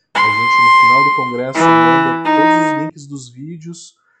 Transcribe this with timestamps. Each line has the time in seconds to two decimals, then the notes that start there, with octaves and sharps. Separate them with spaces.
0.15 C6
1.55 E3
2.25 D#4